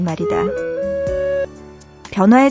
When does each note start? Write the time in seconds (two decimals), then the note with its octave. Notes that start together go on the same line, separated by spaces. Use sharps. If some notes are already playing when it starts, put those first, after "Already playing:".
0.18 G#4
0.47 C#5
0.51 B4
0.77 C#5